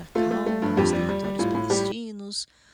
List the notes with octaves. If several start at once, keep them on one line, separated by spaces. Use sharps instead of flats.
A3 F4
A3
A3
G2
F2 G4
G3
G3
G3
A2 F4
A2
G3 G4